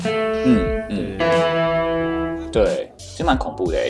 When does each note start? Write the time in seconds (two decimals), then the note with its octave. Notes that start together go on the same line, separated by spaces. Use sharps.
0.05 A3
1.20 E4 B4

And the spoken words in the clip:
嗯，对对对对。对，其实蛮恐怖的。